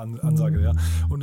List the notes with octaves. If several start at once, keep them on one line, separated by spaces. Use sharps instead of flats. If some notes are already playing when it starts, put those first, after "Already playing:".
D#3
E2